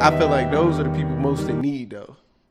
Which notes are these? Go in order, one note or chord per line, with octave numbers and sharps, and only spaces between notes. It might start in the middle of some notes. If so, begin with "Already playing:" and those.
Already playing: E2 D#3 G3 B4 D#5
E5
G5
E2 D#3 G3
D#3 G3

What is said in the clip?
I feel like those are the people most in need, though.